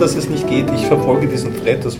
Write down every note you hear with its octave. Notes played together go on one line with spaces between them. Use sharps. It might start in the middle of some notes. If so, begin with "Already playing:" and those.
Already playing: B2 C#4
B2
F#3 F#4
E4
A2 D4
E4
A2
G4
G3
B4
B2 A4
B2
G3